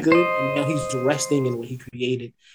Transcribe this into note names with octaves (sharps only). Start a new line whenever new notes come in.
C5 D#5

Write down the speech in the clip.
good, and now he's resting in what he created.